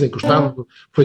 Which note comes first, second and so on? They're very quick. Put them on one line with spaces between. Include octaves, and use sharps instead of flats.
D4 C3 C#4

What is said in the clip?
em que o Estado foi